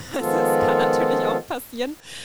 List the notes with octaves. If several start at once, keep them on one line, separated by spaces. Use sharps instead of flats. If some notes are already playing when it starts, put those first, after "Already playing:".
D#3 F3 G#3 B3 F4 A4